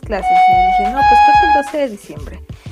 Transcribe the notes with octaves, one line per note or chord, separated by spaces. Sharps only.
F#5
G#5